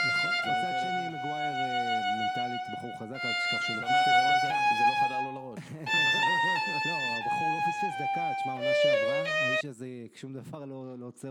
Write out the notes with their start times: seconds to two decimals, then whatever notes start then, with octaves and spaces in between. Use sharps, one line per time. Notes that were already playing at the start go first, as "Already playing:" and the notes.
Already playing: F5
0.46 F#5
1.13 F#5
3.17 F5
3.85 F#5
4.52 G#5
5.88 A5
6.22 A#5
6.55 A5
7.24 G#5
7.92 G5
8.59 D5
8.93 C#5
9.27 D#5